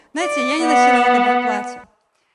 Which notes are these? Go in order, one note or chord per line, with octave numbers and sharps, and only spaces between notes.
D5
B3